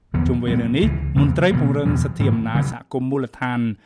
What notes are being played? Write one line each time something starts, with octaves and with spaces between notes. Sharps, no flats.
E2 D#3 F#3 B3
A#2 F#3 B3
C#2 C#3 E3
E2 C#3 F#3 A#3
B2 F#3 A#3
E2 B2 F#3
G#2 E3 A#3
C#3 F#3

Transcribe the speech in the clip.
ជុំវិញរឿងនេះមន្ត្រីពង្រឹងសិទ្ធិអំណាចសហគមន៍មូលដ្ឋាន